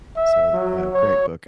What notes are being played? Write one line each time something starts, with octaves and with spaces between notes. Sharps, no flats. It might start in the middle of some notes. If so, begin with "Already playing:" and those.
E5
F#3
C#5